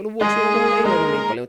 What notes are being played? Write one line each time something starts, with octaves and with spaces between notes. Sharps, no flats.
G#3 G#4
A#3
G#3 A#4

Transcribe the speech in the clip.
ollut vuosia, jolloin ei ollut niin paljon